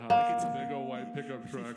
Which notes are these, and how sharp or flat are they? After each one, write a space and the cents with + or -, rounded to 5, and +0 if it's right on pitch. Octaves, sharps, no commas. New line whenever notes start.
A#3 +20